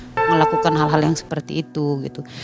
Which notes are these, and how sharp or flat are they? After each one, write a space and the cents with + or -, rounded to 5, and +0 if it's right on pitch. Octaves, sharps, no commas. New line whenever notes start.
A4 +25 C5 +0 A5 +10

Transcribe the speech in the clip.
melakukan hal-hal yang seperti itu gitu.